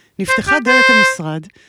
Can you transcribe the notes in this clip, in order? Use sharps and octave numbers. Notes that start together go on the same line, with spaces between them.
C5
G4
C5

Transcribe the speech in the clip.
נפתחה דלת המשרד,